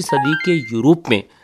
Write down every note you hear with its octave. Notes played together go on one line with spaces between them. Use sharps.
A#5
G#5
F6
G6
C7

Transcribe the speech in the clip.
सदी के यूरोप में